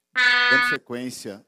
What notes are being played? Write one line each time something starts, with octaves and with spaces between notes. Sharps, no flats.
B3